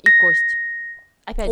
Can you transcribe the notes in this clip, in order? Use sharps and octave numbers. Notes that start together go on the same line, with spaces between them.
A#6